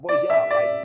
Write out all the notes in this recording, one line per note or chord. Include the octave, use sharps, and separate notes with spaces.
D5
E5
D5